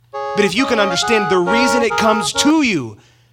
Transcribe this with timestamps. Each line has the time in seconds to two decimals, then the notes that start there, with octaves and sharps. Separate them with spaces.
0.14 G#4 C#5
0.58 C#4 D#5
0.78 D#5
0.90 F5
1.02 G#4 F#5
1.47 C#4 A#4
1.90 G#4 A#4
2.35 C#4 A#4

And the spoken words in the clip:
But if you can understand the reason it comes to you,